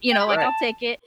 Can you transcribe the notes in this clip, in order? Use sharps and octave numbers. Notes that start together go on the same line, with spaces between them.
G5
B5
D6
A5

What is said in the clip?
You know, like Right. I'll take it.